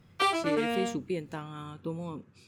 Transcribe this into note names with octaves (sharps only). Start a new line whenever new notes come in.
G4
E4
D4
A#3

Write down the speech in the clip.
写飞鼠便当啊，多么